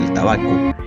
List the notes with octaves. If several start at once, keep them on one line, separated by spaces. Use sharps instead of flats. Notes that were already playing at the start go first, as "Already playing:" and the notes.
Already playing: A#2 F#3 A#3 C#4
C#4 F4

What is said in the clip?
el tabaco,